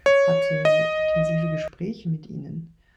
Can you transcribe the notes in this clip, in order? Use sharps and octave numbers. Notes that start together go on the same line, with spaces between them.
C#5
D#5